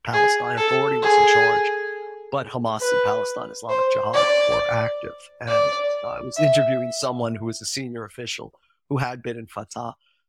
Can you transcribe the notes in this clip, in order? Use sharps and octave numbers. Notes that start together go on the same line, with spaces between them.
G#4
A4
G#4
B4
C5
D5
D5
E5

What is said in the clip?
Palestine Authority was in charge, but Hamas and Palestine Islamic Jihad were active. And I was interviewing someone who was a senior official who had been in Fatah.